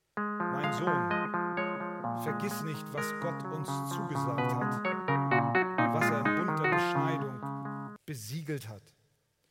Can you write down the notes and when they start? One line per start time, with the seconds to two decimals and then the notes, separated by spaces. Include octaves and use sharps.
0.17 G#3
0.40 F3
0.64 G#3 F5
0.87 F3
1.10 G#3 D#5
1.34 F3
1.57 G#3 C#5
1.80 F3
2.04 A#2
2.28 G#3
2.51 G#3
2.74 D#3
2.98 G#3 A#4
3.22 C#3
3.45 F#3
3.68 C#3
3.91 F3
4.15 C#3
4.38 B2 B4
4.62 G#3
4.85 F#3 C#5
5.08 C#3 A#4
5.31 A#2 F#4
5.55 F#3 F#4
5.78 A#2 D#4
6.01 G#3 F4
6.25 G#3 D#4
6.48 D#3
6.64 F#4
6.72 F3 F4
6.95 C#3
7.19 G#3
7.43 C#3
7.65 G#3